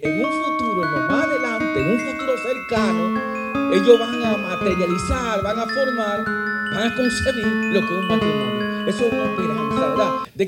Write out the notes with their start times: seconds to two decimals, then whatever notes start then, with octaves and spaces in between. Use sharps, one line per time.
0.05 D#4 C#7
0.24 C#6
0.44 C#6
0.63 C#6
0.83 E4 F#6
0.96 D#4
1.03 F#6
1.10 C#4
1.21 D#4 C#7
1.40 C#7
1.60 D#4 C7
1.79 E7
1.99 C7
2.19 E6
2.38 E7
2.57 C7
2.76 A3 C#6
2.97 C#6
3.16 C4 G#6
3.35 D#7
3.55 C#4 D#6
3.75 G#6
3.94 F#7
4.13 D#4 D#7
4.24 A3
4.33 C4 D#7
4.52 D#6
4.61 G#3
4.71 F#3 C7
4.90 E6
5.11 E6
5.30 E6
5.49 A3 E6
5.69 A6
5.88 E6
6.08 E6
6.17 A3
6.26 G#3 F#6
6.47 A6
6.66 F#7
6.85 D#7
7.05 A6
7.24 F#7
7.43 A3 A6
7.63 D#7
7.82 C#6
8.03 F#7
8.10 A3
8.21 G#3 F#7
8.41 F#7
8.61 G#6
8.80 F#7
8.99 C4 D#7
9.12 C4
9.19 C#6
9.25 G#3
9.38 A3 E6
9.58 C6
9.71 A3
9.76 C4 E6
9.96 C4 C6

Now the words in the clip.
en un futuro, en lo más adelante, en un futuro cercano, ellos van a materializar, van a formar, van a concebir lo que es un matrimonio. Eso es una esperanza, ¿verdad? De